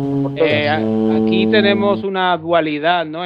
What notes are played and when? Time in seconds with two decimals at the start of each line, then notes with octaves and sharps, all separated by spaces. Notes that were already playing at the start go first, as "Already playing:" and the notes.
Already playing: C#3
0.51 A2
0.67 A2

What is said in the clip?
a por todas. Eh, aquí tenemos una dualidad, ¿no?